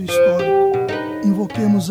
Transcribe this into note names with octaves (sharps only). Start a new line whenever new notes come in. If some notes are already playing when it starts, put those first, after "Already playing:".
F3
G4
B2
D#4 A4 B4
A#2 C#4